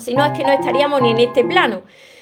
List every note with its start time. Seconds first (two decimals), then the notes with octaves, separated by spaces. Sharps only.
0.16 C3 G#5 C6
0.44 G5 A#5
0.59 F3
0.73 G#5 C6
1.00 C3 G#5 C6
1.43 F3